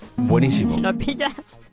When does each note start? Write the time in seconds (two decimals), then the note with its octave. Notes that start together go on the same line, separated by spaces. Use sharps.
0.18 B3
0.30 E3
0.41 C#4
0.53 G#3
0.64 A#3